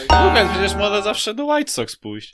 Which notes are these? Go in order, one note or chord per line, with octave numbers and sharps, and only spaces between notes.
D#2 A2 G3 G#4 F#5 A#5